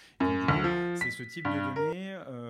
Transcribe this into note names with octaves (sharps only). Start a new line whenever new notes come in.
F#2
D2
F3
B6
G2
A#4